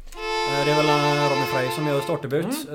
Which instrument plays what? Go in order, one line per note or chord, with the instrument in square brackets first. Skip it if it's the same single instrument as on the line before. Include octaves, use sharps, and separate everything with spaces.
[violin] F4 A4